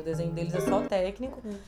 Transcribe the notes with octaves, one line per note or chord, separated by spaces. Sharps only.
D#3
G4 G#4 D#5
B3 D4 B4 D5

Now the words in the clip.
O desenho deles é só técnico uhum.